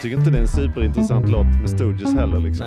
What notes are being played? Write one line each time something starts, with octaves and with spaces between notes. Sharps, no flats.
D3
D#1
D#2
D2
A3
B2
G#2
C2
G2
C#4
D2
E2